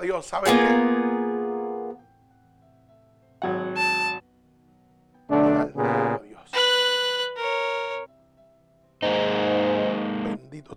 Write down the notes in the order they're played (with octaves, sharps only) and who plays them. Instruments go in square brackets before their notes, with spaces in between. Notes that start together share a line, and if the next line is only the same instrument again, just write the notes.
[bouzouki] A#3 B3 F4 G#4
[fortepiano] G#1 F#3 F#5
[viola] A5
[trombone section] B1 D3 A3 D4
A#2 C#3 B3 G4 G#4
[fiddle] B4 F#6
A#4 C#5
[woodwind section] G#2 [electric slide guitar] G#3 A#3 D#4